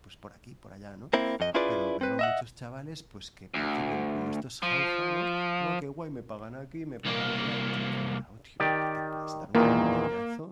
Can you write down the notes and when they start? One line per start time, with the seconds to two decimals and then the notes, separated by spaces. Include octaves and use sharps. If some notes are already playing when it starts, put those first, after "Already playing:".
1.13 A#3 C4 E4
1.40 F2 D#5
1.54 C#4 E4 F4 G#4 B4 D5
2.01 C4 B4
2.19 D#5 E5 F#5
3.54 D2
4.63 F3
7.05 C2 A#3
8.60 D#3 G4 D5
9.55 E2 A#2 D#3 A#3